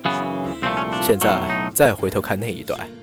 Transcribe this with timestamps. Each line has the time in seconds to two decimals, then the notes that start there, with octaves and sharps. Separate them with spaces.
0.05 F#2 C#3 E3 B3
0.62 C2 A#2 F3 A3 C4
0.77 C#4
0.93 D4
1.21 B1 A2 F#3 A3
1.50 D#4